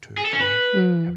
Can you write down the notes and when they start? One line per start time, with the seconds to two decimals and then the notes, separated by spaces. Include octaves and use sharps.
0.18 G#4
0.25 A4
0.33 C#4
0.41 B4